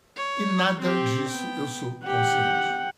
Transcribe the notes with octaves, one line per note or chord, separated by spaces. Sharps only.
C#5
C4 G4
B3 G5
G4 F#5 G5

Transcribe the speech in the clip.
E nada disso eu sou consciente.